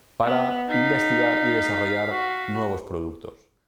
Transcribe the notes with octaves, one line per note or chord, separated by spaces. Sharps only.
B3
D#4 F5 B6
F#4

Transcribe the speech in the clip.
para investigar y desarrollar nuevos productos.